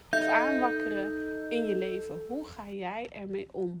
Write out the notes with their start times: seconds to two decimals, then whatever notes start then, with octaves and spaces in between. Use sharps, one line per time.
0.13 D#4 A4 E5 G6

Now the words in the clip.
of aanwakkeren in je leven? Hoe ga jij ermee om?